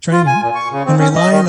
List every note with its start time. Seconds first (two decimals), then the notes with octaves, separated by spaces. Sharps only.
0.12 F4
0.27 G#5
0.41 A#2
0.55 C#6
0.71 C#3
0.86 C4
0.99 C#4
1.15 D#5
1.31 D#3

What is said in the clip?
training. And relying